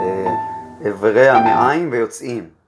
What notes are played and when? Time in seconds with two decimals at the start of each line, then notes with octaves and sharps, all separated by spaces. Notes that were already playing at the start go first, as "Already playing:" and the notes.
Already playing: A5
0.26 A5
1.35 G5
1.46 A5